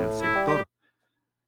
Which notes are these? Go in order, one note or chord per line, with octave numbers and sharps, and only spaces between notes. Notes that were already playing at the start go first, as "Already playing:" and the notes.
Already playing: A2
E4
G3
G4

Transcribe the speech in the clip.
el sector.